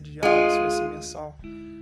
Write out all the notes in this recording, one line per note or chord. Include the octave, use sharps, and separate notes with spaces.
G#3 F4